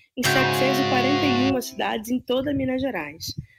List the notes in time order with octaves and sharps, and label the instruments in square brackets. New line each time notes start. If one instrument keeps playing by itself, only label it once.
[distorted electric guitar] G#2 [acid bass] C#3 [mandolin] C4 E4 G6 [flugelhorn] F#4